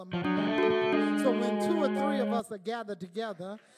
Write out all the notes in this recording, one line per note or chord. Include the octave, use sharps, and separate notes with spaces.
F3
F#3 D4
G#3
A3
F#4 A4
A3
G#3 D4
F#4 A4
F#4
C#5 G#5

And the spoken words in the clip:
among my people. So when two or three of us are gathered together,